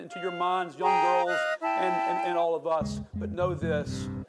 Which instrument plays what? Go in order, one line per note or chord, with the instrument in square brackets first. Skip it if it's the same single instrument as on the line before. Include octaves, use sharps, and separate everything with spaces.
[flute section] F5
G#4 G5 A#5
D#5 F5 F#6
E4 G5 A5
[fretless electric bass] A#1 D#2 C#3 G#3
F2 G#3
E1 F#2 D3
F#2 C3 F3 A3
F1 A#1 G2 C3